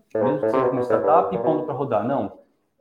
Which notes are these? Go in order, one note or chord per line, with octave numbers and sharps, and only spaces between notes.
A2
G#2
A2
C3
B2
B2
A2
G2
G2
A#2
B2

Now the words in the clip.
mesmo que seja como startup, e pondo para rodar. Não